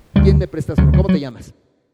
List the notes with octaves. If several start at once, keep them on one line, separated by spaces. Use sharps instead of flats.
D2 D3 G3
D2 C#3 F#3
F#3
F#3